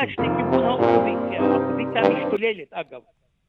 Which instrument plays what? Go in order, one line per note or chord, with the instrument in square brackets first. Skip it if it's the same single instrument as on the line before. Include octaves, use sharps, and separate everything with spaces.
[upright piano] F1 F2 D#3 A#3 F4
[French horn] C3
[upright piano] G2 G3 C4 [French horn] A#2
[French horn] G2 [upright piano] C3 G3 C4 D#4 C5
[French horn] G2 [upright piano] D#3 C4 G4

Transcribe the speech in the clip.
הוא ניגש לכיוון האופוזיציה, האופוזיציה המשתוללת, אגב.